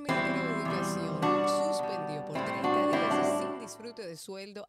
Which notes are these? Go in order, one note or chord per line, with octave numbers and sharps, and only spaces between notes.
E2 B2 G3 C4 E4
E2 B2 G3
B2 G3 D4 F#4
B2 G3
A2 G3 C4 E4
D4 F#4
A2 G3 C4 E4
D4 F#4